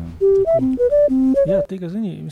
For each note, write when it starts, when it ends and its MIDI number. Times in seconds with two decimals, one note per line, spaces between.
0.21 0.43 67
0.46 0.60 76
0.60 0.77 60
0.78 0.87 71
0.91 1.06 74
1.09 1.33 60
1.35 1.43 73
1.48 1.61 74